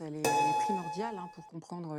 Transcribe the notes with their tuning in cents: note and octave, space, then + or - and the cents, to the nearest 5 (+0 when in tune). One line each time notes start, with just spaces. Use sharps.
G#5 +45